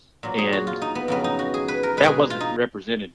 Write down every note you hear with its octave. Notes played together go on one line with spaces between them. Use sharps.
A#2 F#3
G#4
F#4
F4
D#4
B3
F2 C#3 F#3 B3
D#4
F#4
G#4
B4
A#4
B2 G#3 B4
G#4
F4
D#4